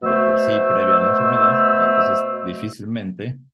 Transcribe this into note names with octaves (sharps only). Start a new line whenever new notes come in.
B2 A3 C5 E6